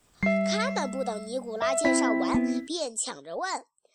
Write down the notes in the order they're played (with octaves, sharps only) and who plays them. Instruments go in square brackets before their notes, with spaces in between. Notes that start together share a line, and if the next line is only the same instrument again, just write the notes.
[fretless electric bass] G3 [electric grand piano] E5 C7
[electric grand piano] E5
C4 E4 B6
[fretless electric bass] B3